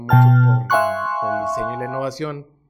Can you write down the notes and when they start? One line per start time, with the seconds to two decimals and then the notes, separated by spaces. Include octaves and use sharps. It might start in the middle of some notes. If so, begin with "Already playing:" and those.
0.09 B2 G5 A5 F6
0.70 E5 F5 G#5 C6 C#6 F#6